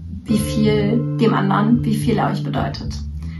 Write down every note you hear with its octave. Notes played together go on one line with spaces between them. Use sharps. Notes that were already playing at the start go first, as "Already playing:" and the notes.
D3 C5